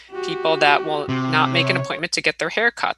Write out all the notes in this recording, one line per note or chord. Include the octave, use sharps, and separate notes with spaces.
F#4 G4
C3
C#5